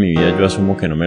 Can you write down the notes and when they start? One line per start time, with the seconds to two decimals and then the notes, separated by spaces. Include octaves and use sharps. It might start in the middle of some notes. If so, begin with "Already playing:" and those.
0.16 D#3 F#3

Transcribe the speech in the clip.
mi vida yo asumo que no me